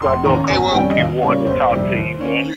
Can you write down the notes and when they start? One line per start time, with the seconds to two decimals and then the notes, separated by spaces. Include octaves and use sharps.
0.01 F1 C6
0.25 D#2 D#3 A#3 C#4 A#5
0.50 G1 G#5
0.68 G#5
0.74 F2 D#3 G3 C#4 G5
0.91 D#5
0.98 D#2 F5
1.22 C#3 G3 A#3 C#5
1.38 C#5
1.47 G1 C5
1.71 F2 C3 D#3 G3
1.95 D#2
2.19 D#3 A#3 C#4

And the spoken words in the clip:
I know a couple hey, well, more people wanting to talk to you, man.